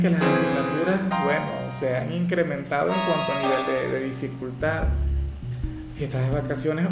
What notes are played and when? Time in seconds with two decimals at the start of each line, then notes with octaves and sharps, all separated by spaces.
0.21 D3 E3 C4 C#4 E4 G#4
1.11 D#5 F5 G5 A#5 C6
2.89 C#5 E5 A#5 D#6
3.43 D4 G4 D5
4.60 G#2
4.79 G#1 C#2
5.42 B2
5.64 D#4
5.98 C#3 E3
6.32 C4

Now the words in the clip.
que las asignaturas, bueno, se han incrementado en cuanto a nivel de, dificultad. Si estás de vacaciones,